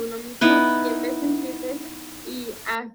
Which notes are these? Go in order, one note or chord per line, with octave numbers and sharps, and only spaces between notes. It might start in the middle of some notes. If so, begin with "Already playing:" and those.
B3 D#4 E4 B4